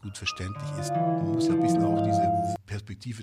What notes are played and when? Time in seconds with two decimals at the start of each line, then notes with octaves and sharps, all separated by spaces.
0.03 F6
0.26 D#6
0.55 D3
0.78 F4
0.94 E3
1.49 F3
1.75 G#2
1.96 F5